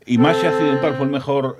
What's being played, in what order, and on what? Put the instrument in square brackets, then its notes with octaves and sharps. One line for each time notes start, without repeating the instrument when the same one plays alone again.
[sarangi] C4 [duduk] A4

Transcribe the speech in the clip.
Y Masha Accidental fue el mejor.